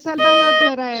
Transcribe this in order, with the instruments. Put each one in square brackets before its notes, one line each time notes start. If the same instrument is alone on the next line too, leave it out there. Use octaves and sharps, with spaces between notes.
[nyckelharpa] D#5